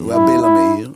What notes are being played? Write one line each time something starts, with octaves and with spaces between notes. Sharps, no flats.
E4
E4